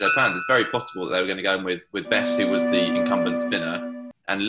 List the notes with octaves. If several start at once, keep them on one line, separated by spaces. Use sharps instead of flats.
E6 F#6 D#7 E7
B3 D5